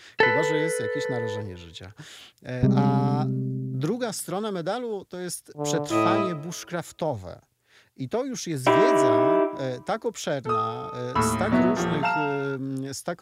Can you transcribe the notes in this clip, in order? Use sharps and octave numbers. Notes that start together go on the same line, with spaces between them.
A4 B4
C3 G3 G#3
D3
A2 E4 D#5
D#4 E4 G4
A4 D#6
D#2 A2 B5 E6
B2 F#3 B3 E4
D#1 F3
F5 A5 A#5 F6 E7